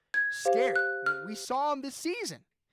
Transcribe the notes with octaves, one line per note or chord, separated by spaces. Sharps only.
G#6
G4 C5 F5
F#6
F6